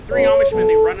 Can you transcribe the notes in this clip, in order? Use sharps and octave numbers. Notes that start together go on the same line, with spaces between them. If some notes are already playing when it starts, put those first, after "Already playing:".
B2 A3 C#4 C#5
E2 B2 F#3 A4